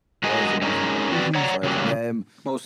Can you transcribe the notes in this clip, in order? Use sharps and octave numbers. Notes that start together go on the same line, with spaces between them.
G#3 F#4 G#4 A#4 D#5
F#3 G#3 C#4 D#4 G#4 A#4
C4 F#4 B4 D5
C#5 D5 F#5 A#5
C#3 F#3 G3 A#3